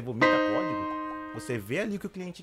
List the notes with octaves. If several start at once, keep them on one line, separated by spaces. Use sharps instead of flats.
D#4 C5 B6